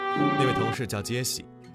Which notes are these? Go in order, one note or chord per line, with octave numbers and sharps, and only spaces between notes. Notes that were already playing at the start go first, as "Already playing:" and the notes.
Already playing: G4
D3 F3 G#3 C#4